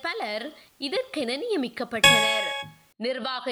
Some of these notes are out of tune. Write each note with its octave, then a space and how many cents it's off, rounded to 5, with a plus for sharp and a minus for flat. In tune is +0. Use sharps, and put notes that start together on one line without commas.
C#5 +0 G#5 +25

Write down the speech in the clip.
பலர் இதற்கென நியமிக்கப்பட்டனர். நிர்வாக